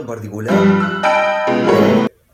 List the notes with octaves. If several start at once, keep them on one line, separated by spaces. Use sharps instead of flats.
G2 F3 G3
E6 F#6
D#5 G5 A5 B5 E6 D7
C#2 B2 G#3
E3 G3 G#3 F#4 A#4 C#5
A2 C3 A3 B3